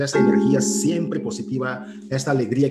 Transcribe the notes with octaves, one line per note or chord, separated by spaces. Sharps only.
G#3 A3 C#4 F4 G4 G#4